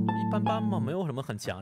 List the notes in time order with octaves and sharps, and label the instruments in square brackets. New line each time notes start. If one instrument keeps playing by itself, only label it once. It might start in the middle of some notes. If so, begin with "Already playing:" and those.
Already playing: [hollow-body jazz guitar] A2 F#3
A5
G#5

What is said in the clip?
一般般嘛，没有什么很强。